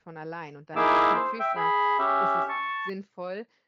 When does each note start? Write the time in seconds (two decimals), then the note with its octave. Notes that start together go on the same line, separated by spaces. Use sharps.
0.76 A#3 D#4 E4 G#4 D6 E6
1.14 C5
1.40 E5 G5
1.56 G#4 B5
1.99 C#4 G4 E5
2.49 A5 C#6